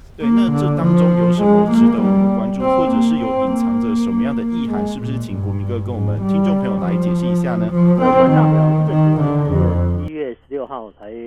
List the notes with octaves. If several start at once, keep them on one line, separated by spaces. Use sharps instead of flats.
A#3
D3
F3
G#3
A#3
G3
C4
A#3
C4
A#3
A#3
G#3
A#2
G2
G#2
G3
F3
F3
C4
D#3
D#3
D3
F2